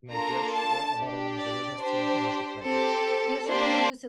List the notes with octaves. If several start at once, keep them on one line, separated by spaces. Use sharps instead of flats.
A#3 D4 F4 A4 A#5
A5
D4 G4
D5
D4 G4 C5
C4 G4 A4
A#3 D4 G4 C5